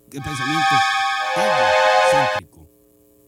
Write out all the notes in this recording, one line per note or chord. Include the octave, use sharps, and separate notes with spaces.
G5 C#6 D#6 G#6 A6
C5 D#5 F#5 G#5 A5